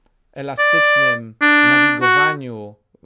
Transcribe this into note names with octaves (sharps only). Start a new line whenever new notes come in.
D5
D4
F#4